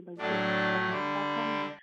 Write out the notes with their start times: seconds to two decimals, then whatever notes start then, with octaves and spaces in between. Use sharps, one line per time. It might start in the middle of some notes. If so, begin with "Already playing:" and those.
0.17 A2 F#3 A3 D4
0.90 D3 G3 D4